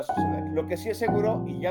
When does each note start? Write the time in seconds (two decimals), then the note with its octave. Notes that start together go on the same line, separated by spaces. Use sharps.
0.09 F#5
0.16 F#2 D#3 F#3 G#5
1.08 C2 A#2 F3 F#5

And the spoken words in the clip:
a suceder. Lo que sí es seguro, y ya